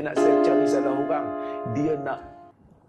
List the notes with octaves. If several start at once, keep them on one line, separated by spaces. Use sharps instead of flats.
D4 F4 G#4 E5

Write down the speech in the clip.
nak cari salah orang. Dia nak